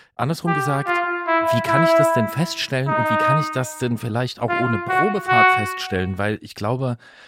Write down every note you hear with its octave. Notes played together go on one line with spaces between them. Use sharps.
G4
F4
E4
E4
D#4
F4
F#4
F#4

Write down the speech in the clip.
Andersrum gesagt, wie kann ich das denn feststellen und wie kann ich das denn vielleicht auch ohne Probefahrt feststellen? Weil ich glaube,